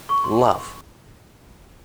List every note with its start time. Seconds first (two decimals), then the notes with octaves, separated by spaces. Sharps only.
0.09 C#6
0.24 C6